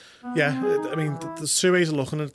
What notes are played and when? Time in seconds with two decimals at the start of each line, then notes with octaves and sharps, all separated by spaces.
0.24 B3
0.36 C4
0.49 C4
0.62 G#4
0.77 D#4
0.88 G4
1.04 E3
1.20 E4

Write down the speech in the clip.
Yeah, I mean, there's two ways of looking at it.